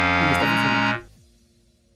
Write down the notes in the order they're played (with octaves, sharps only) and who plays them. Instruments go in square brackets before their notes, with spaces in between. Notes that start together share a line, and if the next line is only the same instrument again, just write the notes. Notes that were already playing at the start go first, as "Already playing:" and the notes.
Already playing: [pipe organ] F2 F3 C#4 F5
A#2 G#3 C#4 A#5